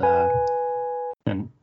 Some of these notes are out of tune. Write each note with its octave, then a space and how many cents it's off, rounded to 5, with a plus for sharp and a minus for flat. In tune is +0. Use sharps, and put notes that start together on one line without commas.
B4 +0 G#5 +0